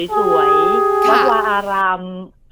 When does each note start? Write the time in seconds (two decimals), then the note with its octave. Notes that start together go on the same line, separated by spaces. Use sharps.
0.10 G4 G#4